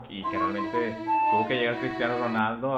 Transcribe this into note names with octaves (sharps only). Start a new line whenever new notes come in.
E4 C6
C6
C#6
C6
B5
A5
D#4 F4
E4 F#4